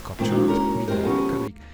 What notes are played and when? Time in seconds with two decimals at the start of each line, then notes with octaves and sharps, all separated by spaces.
0.19 A#2 D#3 G#3 C4
0.31 D4 E4 F#4
0.48 A#3 C#4 A#4 A#5
0.88 G#3 C4 G4 A#4
1.03 F2 B3 C#4